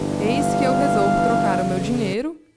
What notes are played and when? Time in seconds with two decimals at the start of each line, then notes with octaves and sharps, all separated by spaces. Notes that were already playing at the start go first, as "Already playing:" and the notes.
Already playing: G1 G2 E3
0.24 F5
1.60 E2 C#3 E3 A3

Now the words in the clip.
Eis que eu resolvo trocar o meu dinheiro